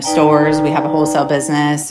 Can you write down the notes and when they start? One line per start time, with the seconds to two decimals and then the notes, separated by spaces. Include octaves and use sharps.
0.04 D#4 B4 D5 G5 G#5 A#5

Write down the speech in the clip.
stores, we have a wholesale business,